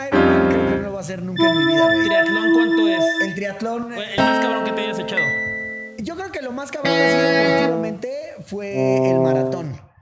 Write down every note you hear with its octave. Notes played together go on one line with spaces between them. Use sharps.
F2 G3 C4 C#4 D#4 F4
E4 A6
A3 C4 D#5 A#5
B6
E3 C#4
C3